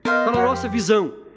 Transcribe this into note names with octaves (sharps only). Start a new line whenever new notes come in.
B3 A#4 C5 D#5 F5
F2 F#4 C#5
G4